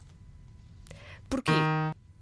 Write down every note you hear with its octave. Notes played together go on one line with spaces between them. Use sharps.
D#3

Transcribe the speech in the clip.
Porquê?